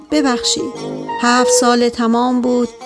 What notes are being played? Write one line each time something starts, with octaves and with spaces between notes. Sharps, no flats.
A#4
G#1
A#5
B4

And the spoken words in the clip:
ببخشید. هفت سال تمام بود